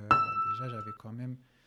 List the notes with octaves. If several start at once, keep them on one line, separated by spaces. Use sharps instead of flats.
E6